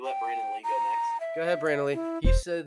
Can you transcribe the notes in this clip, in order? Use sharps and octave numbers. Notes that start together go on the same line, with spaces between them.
G5
A#5
E5
E4
E1 C5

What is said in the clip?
let Brandon Lee go next? go ahead, Brandon Lee. He said